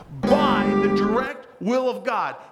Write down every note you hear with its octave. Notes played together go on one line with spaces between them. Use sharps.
G1 D#2 G#3 B3 G4 D6